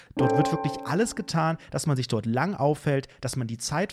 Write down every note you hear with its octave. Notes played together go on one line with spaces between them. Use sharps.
C#4 D#4 A4 C5 G5